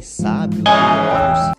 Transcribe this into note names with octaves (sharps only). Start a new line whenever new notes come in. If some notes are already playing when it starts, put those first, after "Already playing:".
A1 G#2 F3
F#2 C#3 E3 D#5 G#5
A1 E2 G5 E6